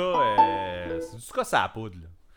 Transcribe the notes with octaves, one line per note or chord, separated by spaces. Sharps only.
B5
E4 B4 A5
E4 B4